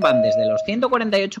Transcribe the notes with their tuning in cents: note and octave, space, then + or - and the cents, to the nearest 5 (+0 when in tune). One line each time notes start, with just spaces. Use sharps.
D#5 +35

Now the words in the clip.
van desde los 148